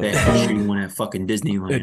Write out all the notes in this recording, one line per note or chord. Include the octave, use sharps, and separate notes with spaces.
E5
A#2 G3 A#3 D#5